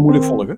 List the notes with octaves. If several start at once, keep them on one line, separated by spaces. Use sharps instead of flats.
D#3 C4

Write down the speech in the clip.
moeilijk volgen.